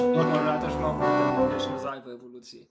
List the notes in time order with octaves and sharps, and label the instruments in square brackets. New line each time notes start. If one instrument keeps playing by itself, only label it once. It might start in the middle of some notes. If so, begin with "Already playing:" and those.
Already playing: [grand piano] B3
[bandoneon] G3 D4 F#4
D2
C3 G3 D4 F#4
[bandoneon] G2 [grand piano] C4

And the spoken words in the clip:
In okay. pa rataš malo moten in greš nazaj v evoluciji.